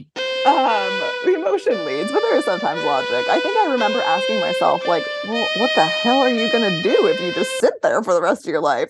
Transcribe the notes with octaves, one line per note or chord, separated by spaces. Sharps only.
C5
B4
D5
B4
C5
D5
D#5
D#5
C5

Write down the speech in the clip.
Um the emotion leads but there is sometimes logic. I think i remember asking myself like well what the hell are you gonna do if you just sit there for the rest of your life?